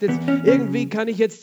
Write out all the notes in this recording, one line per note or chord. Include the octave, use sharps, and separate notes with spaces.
E2 B3
C#4
C#3 C#4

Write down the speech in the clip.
jetzt irgendwie kann ich jetzt